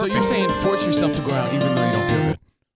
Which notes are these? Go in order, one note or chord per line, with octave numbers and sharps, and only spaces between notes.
C5
G3 A#4
G#4
C5
D4
G#4 D5
D4
D3
C3
F3
D5
F3
F4 D5
F4
C3
D#3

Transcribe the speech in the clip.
So you're saying force yourself to go out even though you don't feel good,